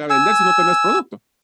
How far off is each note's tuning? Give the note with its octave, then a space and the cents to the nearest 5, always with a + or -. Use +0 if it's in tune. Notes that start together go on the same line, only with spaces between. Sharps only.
G#5 +5 E6 -5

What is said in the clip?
vender si no tenés producto?